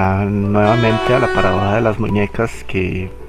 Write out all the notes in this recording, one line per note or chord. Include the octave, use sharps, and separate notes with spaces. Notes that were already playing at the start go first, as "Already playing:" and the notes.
E4
F#4